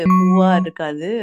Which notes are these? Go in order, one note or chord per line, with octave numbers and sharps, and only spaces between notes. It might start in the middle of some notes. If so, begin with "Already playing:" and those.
F#3 C#6